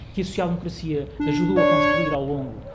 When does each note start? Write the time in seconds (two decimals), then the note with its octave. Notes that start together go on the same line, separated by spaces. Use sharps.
1.20 D4
1.57 C#5 D5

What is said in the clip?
que a social-democracia ajudou a construir ao longo